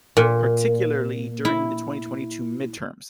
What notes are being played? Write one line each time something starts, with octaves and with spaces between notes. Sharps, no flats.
A#2
E4